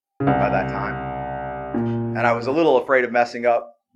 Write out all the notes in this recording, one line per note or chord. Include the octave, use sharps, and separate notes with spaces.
C#3
C2 C3
A#2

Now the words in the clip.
by that time. And I was a little afraid of messing up